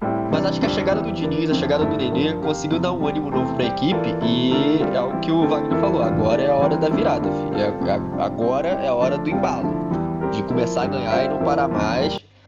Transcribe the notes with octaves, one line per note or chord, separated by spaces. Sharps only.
A2 G3 C4 E4
C3 E3 G3 D4
F2 D3 G3
E2 E3 G3
E3 A#3 D4
F2 D3 F3 C4 E4
G2 D3 A3 E4
G2 F3 A#3
F3 C4 G4 A#4 F5
E2 C3 F3
G3 C4 G4
E2 C3 E3 A3 C4
G3 C4 G4
E3 A#3 F4 A4 D5
C3 E3 A3 E4
D3 A3 E4 A#4
G3 C4 F4
E3 G3 C4 E4
D3 A3 C4 E4 A4
F2 E3 A#3 E4 A4
E3 G3 D4 F4
A3 E4 G4 D5
E3 G3 C4 E4 A#4
F2 D3 A3 E4
D3 G3 A#3 F4
G3 C4 F4 A4
F2 C3 F3
C3 G3 D4 F4
G3 C4 E4
G3 C4 E4 G4
D3 F3 A3 D4
E2 C3 G3 C4 F4
D3 F3 A3 E4
E2 E3 G3
G3 C4 G4 A#4
F3 A#3 E4
G2 D3 G3
G3 C4 F4 C5 E5
F2 E3 A#3 E4
E2 D3 F3
A#2 G3 A#3